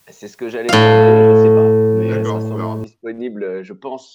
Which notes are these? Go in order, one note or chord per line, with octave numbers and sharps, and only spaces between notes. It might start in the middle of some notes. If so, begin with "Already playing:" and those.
A2 F5